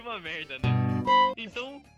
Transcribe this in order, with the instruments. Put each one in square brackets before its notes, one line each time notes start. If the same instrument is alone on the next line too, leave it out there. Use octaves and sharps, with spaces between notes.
[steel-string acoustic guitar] G2 B2
[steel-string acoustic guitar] C5 [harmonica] B5